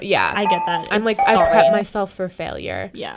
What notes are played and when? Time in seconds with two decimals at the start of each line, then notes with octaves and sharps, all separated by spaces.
0.17 A#5
0.45 A5
1.19 G5
1.40 E5